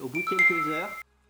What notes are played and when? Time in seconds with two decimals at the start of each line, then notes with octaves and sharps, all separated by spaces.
0.15 D7
0.27 E6
0.39 C7